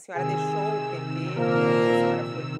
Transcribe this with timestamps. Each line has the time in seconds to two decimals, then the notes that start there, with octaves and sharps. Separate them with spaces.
0.15 C3 D#3 G#4 E6
1.38 A#2 F3 A#3 A#4